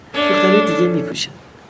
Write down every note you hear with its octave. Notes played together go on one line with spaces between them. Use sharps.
A3 C#4 D4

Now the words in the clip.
دختره دیگه میپوشم